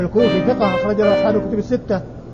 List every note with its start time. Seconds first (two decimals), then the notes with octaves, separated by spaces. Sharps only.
0.20 G3 C4 D#4 D5
0.61 C5
1.02 G3 B3 D#4 D5